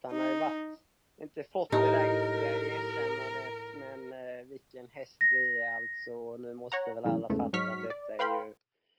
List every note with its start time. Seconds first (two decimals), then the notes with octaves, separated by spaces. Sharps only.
0.12 D#4
1.72 A2 D#4 G4 A#4
5.21 A#6
6.72 C#5 F#5 A#5
7.04 B1 A2 C#3 E3
7.30 E2 G#2 C#3 A3
7.53 G#2 F#3 D#4 C#6 F6 B6
7.90 D5
8.19 B4 F5 G5 B5 C6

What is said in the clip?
Han har ju varit, inte fått det där riktiga erkännandet, men eh, vilken häst det är alltså. Nu måste väl alla fatta att detta är ju